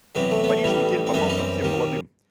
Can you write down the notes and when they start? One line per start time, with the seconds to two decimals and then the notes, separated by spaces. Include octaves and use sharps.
0.15 E2 C3 F#3 B3
0.31 A3
0.44 B3
0.49 A3
0.64 A1 A2 E3 G3
1.07 C4
1.14 F#2 E3 G3 B3
1.29 D#4
1.38 C4
1.62 D#2 D#3 G3